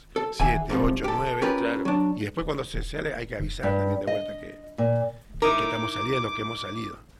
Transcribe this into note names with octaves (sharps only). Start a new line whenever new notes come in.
A4
D#3 E3 G#4 E5 F#5 G#5
G#2 C3 F3 A3
G4 A4
C#4 F4 G4 G#4 A#4 B4
F#3 D4
G2
D#5
A#2
D#4 E4 A#4 D6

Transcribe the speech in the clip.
7, 8, 9. Claro. Y después cuando se sale hay que avisar también de vuelta que, que, estamos saliendo, que hemos salido.